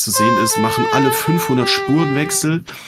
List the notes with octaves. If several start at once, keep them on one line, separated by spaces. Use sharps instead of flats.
C5
A4
A4
G4
G4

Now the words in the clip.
zu sehen ist, machen alle 500 Spurenwechsel